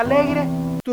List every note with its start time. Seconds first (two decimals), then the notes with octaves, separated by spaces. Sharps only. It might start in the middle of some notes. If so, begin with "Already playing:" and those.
0.04 E2 C3 E3
0.27 E4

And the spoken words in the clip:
alegre, tu